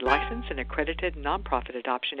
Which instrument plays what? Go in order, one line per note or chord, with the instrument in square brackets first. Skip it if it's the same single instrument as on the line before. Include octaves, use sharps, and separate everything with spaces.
[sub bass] A1 [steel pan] G4 G5 G#5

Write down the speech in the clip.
licensed and accredited nonprofit adoption